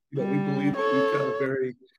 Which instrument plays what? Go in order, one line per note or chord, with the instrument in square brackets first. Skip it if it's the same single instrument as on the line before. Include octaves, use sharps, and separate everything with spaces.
[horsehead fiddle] G3
[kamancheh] A4 [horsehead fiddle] C#5